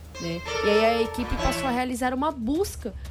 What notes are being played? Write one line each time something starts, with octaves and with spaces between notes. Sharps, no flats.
C5
A4 A#4 D5
A#2
E3 E4 C#5